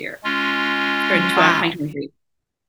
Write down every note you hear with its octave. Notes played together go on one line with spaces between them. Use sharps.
G#3 C#4 F4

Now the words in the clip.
year. Or 12, wow. 2023.